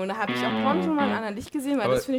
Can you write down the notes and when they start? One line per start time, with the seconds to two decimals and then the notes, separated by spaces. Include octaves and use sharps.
0.29 B2
0.50 A2
0.72 F#2
1.00 G#2